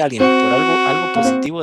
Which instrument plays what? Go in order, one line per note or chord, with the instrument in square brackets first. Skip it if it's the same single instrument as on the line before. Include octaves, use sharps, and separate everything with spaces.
[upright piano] C4 [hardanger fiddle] F#4
[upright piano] A#3
C4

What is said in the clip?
a alguien por algo, algo positivo